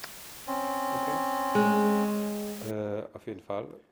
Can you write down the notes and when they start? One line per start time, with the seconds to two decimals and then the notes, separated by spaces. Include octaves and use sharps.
0.47 C4 C#4
1.55 G#3